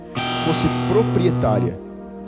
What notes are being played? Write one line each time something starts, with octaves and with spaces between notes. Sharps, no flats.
B2 G5